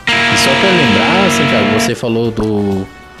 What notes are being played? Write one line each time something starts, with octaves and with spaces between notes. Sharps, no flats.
A#3 E4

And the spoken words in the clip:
E só pra lembrar, Santiago, você falou do,